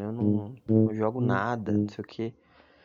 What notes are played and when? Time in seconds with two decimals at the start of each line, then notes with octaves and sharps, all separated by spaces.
0.21 G#2
0.69 A2
1.19 B2
1.68 G#2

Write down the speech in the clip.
eu não, não jogo nada, não sei o que.